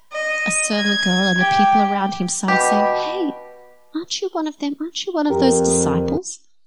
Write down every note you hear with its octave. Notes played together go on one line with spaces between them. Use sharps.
D#5
G#6
G4
B2 G4
F2 G4 A#4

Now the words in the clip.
A servant girl and the people around him started saying, Hey, aren't you one of them? Aren't you one of those disciples?